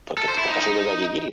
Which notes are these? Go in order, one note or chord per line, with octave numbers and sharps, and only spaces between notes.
A4
C5
E4
D#4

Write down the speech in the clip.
porque, porque has sido Dojigiri,